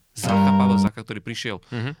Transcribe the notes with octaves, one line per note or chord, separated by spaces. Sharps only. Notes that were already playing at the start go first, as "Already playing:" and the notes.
F2
G2 A#4